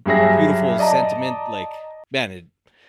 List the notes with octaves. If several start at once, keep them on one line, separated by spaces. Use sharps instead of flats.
G2 F#3 G4 G#4 E5 A#6
D5 D#5 A5 A#5